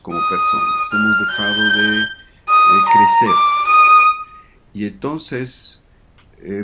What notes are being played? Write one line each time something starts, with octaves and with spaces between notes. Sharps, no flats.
D#6
F6
G6
D#6
A#5
D6
D#6